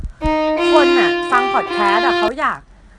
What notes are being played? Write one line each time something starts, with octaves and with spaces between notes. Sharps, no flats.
D#4
F4
G4
F4